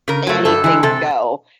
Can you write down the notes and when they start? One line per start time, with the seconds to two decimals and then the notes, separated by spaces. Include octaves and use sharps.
0.08 C#3 A#4
0.27 F#3 A3
0.45 G2 A4
0.64 E3 G#3
0.83 C3 A4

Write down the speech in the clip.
anything go.